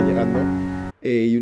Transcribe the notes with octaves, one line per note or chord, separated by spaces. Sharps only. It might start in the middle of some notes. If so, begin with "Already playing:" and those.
Already playing: F#2 C#3 F#3
F#2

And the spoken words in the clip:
llegando, eh,